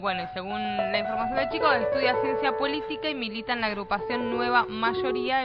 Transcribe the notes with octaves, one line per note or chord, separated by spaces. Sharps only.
F#5
F#5
F#5
E5
E5
F#5
F#5
E5
A4
B4
C#5
D5
C#5
B4
A4
A4
A4
B4
B4
F#4
F#4
F#4
G#4